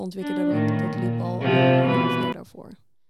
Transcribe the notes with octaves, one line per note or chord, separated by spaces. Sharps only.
D4
A2 D#3
A#2
C3 F3
B2 E3 B4